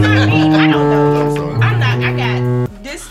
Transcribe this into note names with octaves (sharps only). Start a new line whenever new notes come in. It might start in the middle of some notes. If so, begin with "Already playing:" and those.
Already playing: G#2
D#3
D3
A#2
B2